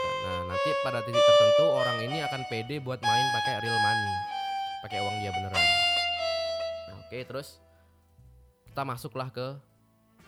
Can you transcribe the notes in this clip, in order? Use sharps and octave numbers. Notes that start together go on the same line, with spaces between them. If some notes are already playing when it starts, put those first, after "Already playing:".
Already playing: C5
C#5
D5
D#5
F#5
G#5
G#5
G5
F#5
F5
E5